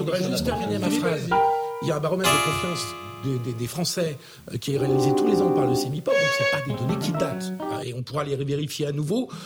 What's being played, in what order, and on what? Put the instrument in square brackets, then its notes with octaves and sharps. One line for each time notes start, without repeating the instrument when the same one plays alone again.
[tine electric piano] F#3
D#2
G#5
G#2
D4
[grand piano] A#4 G5 B5 F6
[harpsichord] F4 G#4 D5 E5
[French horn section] G#2 G#3 C4 D4 F#4 G4
[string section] C#5
[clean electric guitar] G#3 C4
C3 F#3 G3 A3 G4 A4
D#3 F3 G#3 D4 F4
C#4 A#4 E5
F#3
D#4 G4